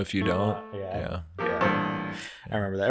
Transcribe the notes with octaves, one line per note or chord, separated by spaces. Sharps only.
A3
F3 A#3 G4
A1 G2 A#2 A4 C5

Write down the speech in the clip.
If you don't, Yeah. yeah. Yeah. I remember that.